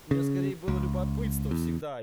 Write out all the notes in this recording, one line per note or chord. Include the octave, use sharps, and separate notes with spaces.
C#3
C#2
E2